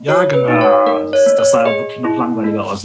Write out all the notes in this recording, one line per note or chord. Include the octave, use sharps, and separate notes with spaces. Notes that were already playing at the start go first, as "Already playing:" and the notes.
Already playing: A#3
F#4 C#5
B4
D#4
C#5
A#3 A#4
C#5
A#3
C#5
G#4 D#5
E4
A#3